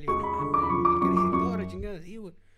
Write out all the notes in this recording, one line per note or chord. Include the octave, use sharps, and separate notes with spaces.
G#3 C#6
B5
D3 C#6
D6
B5
F3 C#6
D6
F#2 C#6
D6
F#2 C#6